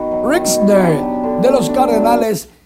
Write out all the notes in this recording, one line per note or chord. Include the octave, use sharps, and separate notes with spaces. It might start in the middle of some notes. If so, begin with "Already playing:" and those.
Already playing: D#3 B3 F#4
F#3
D#3
B3
D4 G4
F#3
D3
A3
D4
F#3